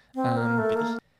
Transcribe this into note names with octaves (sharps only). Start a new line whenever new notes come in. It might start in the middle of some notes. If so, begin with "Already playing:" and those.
C4
A#3
A3
A#3